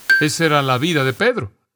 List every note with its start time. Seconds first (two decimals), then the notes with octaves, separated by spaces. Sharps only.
0.10 G6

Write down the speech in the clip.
esa era la vida de Pedro.